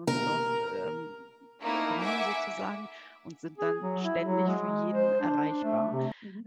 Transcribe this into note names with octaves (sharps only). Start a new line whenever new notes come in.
A#4
A3 A#3 C4 D#4 E4
E5 F#5 G#5 D6
G#4
F#3
E4
F#3
G#3
C5
D4
D4
A3
C3